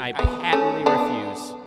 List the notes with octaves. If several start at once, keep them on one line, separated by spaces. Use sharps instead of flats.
B3
A3 C#4
B3 D4